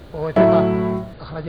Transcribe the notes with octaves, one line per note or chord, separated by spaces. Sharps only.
A2 F#3 A3 E4